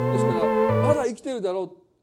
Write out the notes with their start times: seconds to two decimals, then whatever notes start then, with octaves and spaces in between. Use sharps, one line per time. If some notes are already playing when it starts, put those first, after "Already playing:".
Already playing: B2 A4 C5
0.15 A3
0.42 A3 A4 C5
0.69 A2 B4 D5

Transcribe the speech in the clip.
ですからまだ生きてるだろう。